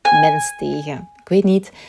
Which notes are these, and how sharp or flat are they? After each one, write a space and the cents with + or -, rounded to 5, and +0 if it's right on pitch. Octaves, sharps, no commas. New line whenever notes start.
G#5 -5